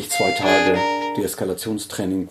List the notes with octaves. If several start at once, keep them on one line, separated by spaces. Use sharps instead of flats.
F5
D4 G#4
A#4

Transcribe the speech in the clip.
ich zwei Tage Deeskalationstraining,